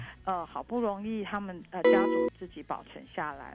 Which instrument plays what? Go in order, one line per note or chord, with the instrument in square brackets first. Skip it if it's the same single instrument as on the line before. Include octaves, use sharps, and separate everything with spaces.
[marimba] A#3 E4 F#4 [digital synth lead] B4